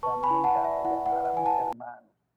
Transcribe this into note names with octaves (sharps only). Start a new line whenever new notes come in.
B4 A5 C#6
G#5 B5
E4
F#5 A5
D5
E5
E4 F#5
F#5
B4
F#5
E4 G#5
F#5 A5